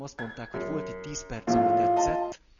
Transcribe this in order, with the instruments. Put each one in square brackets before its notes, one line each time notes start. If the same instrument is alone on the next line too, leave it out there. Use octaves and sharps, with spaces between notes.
[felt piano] G#6
F#2
[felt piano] A#1 A2 [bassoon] F4
[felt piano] D#5 A5